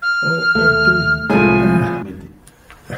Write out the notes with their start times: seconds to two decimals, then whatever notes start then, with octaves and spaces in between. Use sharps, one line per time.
0.02 F6
0.55 D#2 A3
1.30 C2 A2 F3 G#3 G#5